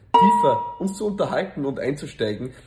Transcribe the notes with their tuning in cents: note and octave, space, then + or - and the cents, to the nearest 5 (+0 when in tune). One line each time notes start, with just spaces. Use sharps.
A#4 -40 A#5 +45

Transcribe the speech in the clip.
tiefer uns zu unterhalten und einzusteigen